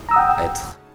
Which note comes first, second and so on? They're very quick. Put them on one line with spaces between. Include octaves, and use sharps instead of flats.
A#5 E6 D#6 F#5 G5